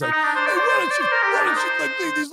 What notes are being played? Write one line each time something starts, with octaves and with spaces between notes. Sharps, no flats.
D#4
D#4
D4
C5
D5
C5
C5
C5
D5
C5
A#4
G4
D4
D#4
C5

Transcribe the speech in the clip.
like hey why don't you why don't you like leave these